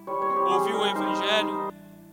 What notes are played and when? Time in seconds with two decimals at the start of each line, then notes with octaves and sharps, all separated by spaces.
0.07 G3 C#5
0.22 C#5
0.29 C4
0.36 G4
0.51 G3 G#4
0.73 G3 A#4
0.95 D#4 C5
1.17 D#4
1.38 D#4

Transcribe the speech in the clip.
Ouviu o Evangelho?